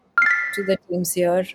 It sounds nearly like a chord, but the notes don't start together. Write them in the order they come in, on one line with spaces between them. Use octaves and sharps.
F6 C7 A6 B6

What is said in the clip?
to the teams here.